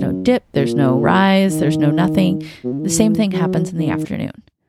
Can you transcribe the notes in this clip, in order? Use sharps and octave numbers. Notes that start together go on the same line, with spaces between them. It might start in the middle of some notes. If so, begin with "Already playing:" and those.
Already playing: F#2
A#2
D#3
B2
C#3
D#3
E3
F#3
D#3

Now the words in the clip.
no dip, there's no rise, there's no nothing. The same thing happens in the afternoon,